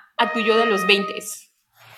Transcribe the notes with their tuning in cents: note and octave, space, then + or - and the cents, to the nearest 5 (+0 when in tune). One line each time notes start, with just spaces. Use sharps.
D#5 +10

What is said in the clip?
a tu yo de los 20?